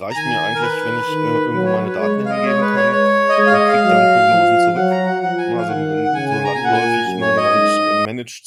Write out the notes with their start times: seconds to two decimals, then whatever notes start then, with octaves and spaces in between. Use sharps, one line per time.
0.11 A#5
0.16 D#3 G#5
0.55 A#4
0.62 B4
1.08 D#3
1.53 F#3 B4
1.65 C#5
1.77 B4
1.88 B4
1.99 G#3 C#5
2.26 F5
2.31 D#5
2.46 C#5
2.61 B4
2.76 C#5
2.92 C#5
3.29 D#5
3.38 G#3 C#5
3.47 F5
3.53 D#5
3.68 F5
3.84 F#3
4.30 F3
4.76 F#3 F#5
4.91 A#5
5.06 F#5
5.21 F3 F#5
5.38 G#5
5.58 F5
5.68 D#3 F#5
6.04 F#5
6.14 C#3 G#5
6.29 G#5
6.45 A#5
6.55 G#5
6.60 A#2 F#5
6.73 G#5
7.06 F#2
7.21 C#5
7.37 D#5
7.53 G#2